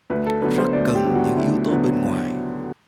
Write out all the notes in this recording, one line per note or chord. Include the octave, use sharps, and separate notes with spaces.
D2 B4
A4
D3 F#3 B3 B4
C5
D2 D5
G4
D3 F#3 B3
F#4
D2 E4
D3 F#3 B3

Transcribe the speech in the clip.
rất cần những yếu tố bên ngoài